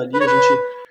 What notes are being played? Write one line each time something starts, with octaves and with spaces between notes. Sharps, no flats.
B4
C#5
B4